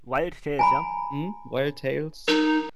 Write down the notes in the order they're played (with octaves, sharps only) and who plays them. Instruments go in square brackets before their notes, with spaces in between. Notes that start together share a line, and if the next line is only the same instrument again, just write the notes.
[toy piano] G#5 A#5 B5
[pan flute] D#4 [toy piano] A#4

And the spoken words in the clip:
Wild Tales, ja? Mhm, Wild Tales.